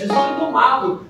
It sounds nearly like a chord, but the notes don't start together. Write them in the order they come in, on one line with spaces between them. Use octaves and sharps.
G#4 A#4 C#4 F4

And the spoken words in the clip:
Jesus é indomável.